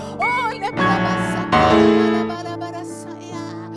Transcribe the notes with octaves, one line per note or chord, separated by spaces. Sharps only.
C#7
A#1 F#3 C#6 G#6
D#2 G#2 D#5 F#5 C6
A3 E4 G#4